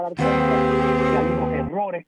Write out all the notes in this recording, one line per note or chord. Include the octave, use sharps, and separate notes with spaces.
D#2 C4 G4 G#4 B4 F#5